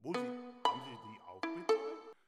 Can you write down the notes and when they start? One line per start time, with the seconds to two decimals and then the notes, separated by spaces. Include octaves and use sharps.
0.14 B3
0.65 B5
1.43 E4
1.69 A4